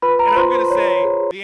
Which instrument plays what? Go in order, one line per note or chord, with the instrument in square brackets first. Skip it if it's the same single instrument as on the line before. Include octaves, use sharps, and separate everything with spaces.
[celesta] F4 B4 B5
A#5
B5
F4 C5 C6
C#5
G#4